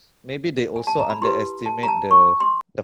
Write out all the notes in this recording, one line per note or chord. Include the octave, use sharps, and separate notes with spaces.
G#5
A5
A#5
B5
E4 G4 B4 C6
A5
A#5
A5
C#6
C6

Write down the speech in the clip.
maybe they also underestimate the the